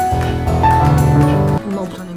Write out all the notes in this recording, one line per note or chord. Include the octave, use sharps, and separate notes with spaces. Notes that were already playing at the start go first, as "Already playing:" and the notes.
Already playing: F#5
E1
E1
E1
E1 A5
D2
E1
D3
G2